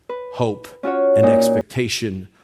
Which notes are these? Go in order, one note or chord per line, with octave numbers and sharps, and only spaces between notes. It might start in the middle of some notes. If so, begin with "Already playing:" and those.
B4
C#4 F4 F#4 C#5
A#2 D#4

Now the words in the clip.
hope and expectation